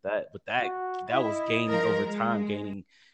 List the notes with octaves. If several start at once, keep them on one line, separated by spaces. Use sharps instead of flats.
F#4
E4 D#5
F3 A#4
G#3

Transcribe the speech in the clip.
that. But that that was gaining over time, gaining